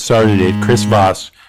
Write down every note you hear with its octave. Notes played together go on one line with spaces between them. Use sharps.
G#2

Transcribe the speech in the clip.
started it, Chris Voss.